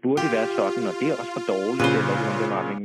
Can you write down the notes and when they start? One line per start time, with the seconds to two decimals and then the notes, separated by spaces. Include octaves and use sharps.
0.17 F4 G4
1.79 A#2 C#3 B4 C5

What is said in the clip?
burde være sådan, og det er også for dårligt, eller et eller andet den retning,